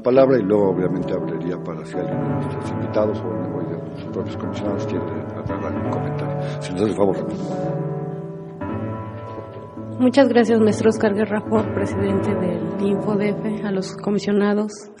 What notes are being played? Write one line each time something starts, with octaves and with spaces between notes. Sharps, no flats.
C#3 E3
D3 F#3
B2 D3
C#3 E3
G3
F#3
E3 G3
E3 G3
D3 F#3
B2 D3
A2 C#3
G2 B2
A2
A2
G2
A2
F#3
E3
D3
C#3 E3
G2
A2
G2
A2
G2 B2
G2 B2
A2 C#3
A2
G2
A2
G2
A2
G2
A2
B2 D3
D3 F#3
E3 G3
D3 F#3
E3 G3
F#3 A3
E3 G3
D3 F#3
D3 F#3
E3 G3
G2
A2
A2
A2
A2
G2 B2
A2 C#3
A2
G2 B2
A2
G2
A2
G2
A2
E3 G3
F#3 A3
E3 G3
E3 G3
D3 F#3
E3 G3
F#3 A3
E3 G3
E3 G3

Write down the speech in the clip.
palabra y luego obviamente abriría para si alguien de nuestros invitados o de nuestros propios comisionados quiere dar algún comentario. Si nos hace favor. Muchas gracias, maestro Oscar Guerrafor, presidente del InfoDF, a los comisionados